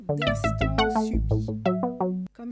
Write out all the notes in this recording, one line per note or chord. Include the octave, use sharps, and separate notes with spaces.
D3
E5
A1 D5
A1 E5
A1 E5
A3 F#5
A3
A1
A2
A2
F#3 E5
B3
F#3